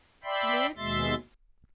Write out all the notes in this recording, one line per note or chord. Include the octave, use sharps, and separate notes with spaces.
D5 E5 G5 B5 C6
D#2 B2 G#3 E5 C6 A6